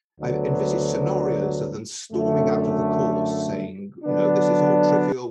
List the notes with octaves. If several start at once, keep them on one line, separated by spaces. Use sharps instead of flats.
D2 D3 F#3 B3 D4
F#2 D3 A3
D3 F#3 B3 D4